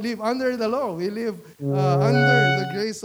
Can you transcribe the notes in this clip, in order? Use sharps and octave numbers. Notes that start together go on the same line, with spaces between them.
C#3
F#5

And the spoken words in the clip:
live under the law. We live uh, under the grace